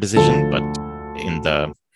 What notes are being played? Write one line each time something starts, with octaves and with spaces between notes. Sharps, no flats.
D2 D3 F3 A4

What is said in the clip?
decision but in the